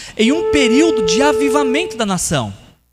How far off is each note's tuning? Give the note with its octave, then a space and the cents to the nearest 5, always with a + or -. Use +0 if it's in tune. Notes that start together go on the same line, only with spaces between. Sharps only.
A4 -10